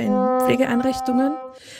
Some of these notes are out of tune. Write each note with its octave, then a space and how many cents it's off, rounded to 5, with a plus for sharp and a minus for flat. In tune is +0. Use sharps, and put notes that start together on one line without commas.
C4 -45
C4 -20